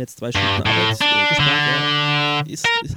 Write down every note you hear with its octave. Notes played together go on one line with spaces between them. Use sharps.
G2
A2
D4
D3
A#4